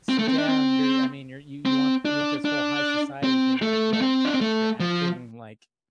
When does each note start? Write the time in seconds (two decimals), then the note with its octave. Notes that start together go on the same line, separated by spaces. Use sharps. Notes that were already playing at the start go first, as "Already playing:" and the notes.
0.09 C4
0.19 A3
0.28 C4
0.38 D4
0.48 C4
1.66 C4
2.05 D4
2.45 D4
3.23 C4
3.62 A3
3.93 A3
4.01 C4
4.25 D4
4.33 C4
4.41 A3
4.80 F3